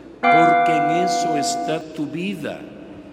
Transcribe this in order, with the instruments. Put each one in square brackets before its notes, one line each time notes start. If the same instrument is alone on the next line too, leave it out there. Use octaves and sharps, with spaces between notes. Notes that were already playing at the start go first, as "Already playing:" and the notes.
[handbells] B3 B4 F5 G5 D6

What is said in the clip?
porque en eso está tu vida,